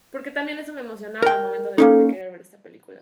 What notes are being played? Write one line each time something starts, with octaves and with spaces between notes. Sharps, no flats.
A#4 G5
A#3 C#4 D#4 A4